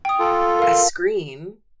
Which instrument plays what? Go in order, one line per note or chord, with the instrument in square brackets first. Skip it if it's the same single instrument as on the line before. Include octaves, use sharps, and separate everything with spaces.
[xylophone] G5 D#6
[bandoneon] F4 A4
[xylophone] A#4 F5